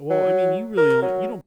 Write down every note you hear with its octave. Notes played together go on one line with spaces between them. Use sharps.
F#3
A#4
F#3